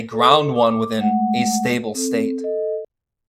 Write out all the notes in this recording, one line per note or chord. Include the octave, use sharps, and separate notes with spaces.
A4
D6
G#3 A3 F#5
C4 A4
A4 D#5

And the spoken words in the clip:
ground one within a stable state.